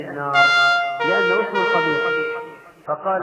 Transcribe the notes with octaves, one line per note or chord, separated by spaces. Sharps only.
F5
A#4
A#4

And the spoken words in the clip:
النار لأنه اسم قبيح. فقال